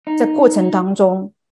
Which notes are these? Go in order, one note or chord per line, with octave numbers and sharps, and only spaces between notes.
D#4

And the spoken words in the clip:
在过程当中，